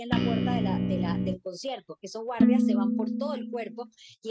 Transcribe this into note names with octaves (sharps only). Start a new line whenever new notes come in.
B1 G2
A3 B3